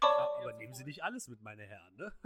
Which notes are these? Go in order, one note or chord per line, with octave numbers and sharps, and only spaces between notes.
C#5 D5 A5 B5 C#6 D6